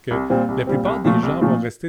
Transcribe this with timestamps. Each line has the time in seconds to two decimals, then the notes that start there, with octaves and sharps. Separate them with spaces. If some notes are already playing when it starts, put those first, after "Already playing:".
0.11 C2
0.30 A#2 G3 C4
0.49 C2
0.67 A#2 G3 C4
0.86 C2
1.04 A#2 F3 A3
1.23 C2
1.41 A#2 F3 A3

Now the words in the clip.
que la plupart des gens vont rester